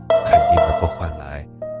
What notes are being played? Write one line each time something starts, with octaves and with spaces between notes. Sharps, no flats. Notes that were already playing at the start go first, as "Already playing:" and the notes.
E5
F5
E5